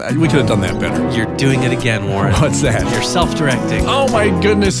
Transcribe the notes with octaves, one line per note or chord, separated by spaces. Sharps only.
A1 G#2 D#3 F#3 A3
E2 C3 D#3 F#3 B3
A#1 A#2 G3 C4
F#2 C#3 F3
B2 G#3 B3 E4
A1 A2 F#3 B3
F2 C3 D#3 G#3